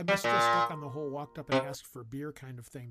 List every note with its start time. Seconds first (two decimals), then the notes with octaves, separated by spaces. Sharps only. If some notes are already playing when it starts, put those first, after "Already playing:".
0.08 G3
0.24 A#2
1.52 C3